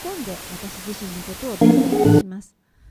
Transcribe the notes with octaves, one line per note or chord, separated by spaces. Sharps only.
F3 A#3 D4 A#4 F5 G#6
C4 C#4
G#4 F#5
A2 E3 D4 A4 F#6